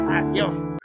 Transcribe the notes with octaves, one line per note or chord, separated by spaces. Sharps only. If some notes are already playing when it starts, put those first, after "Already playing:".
Already playing: D2 E4
D3
E3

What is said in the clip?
adiós.